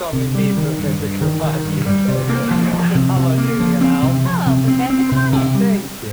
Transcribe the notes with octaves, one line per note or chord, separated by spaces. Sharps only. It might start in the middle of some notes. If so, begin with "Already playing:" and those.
C3
G3
D#3
G2
G2
D#3
D#3
G2
G3
C3
A#3
F3
F3
C3
C3
A#3
F3
C4
C3
F3
C3
C4
C4
C3
C3
G3